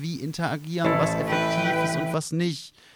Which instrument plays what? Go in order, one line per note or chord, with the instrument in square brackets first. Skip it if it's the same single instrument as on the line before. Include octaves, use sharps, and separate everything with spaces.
[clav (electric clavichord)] A1 E4 [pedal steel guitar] C5 C#5 A5
[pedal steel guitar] E3 [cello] B4 G5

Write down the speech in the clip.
wie interagieren, was effektiv ist und was nicht.